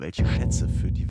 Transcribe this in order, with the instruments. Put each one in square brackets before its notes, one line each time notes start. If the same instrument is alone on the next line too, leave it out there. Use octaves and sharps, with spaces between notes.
[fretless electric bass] B1 E2 A2